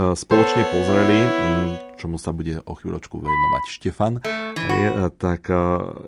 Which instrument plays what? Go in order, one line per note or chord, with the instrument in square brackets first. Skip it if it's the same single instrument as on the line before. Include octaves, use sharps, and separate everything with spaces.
[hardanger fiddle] B3 C#5 [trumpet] A4 [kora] C5
[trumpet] E4
[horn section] B5
[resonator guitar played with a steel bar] A3
E3
F#4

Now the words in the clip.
spoločne pozreli, čomu sa bude o chvíľočku venovať Štefan, e, tak e,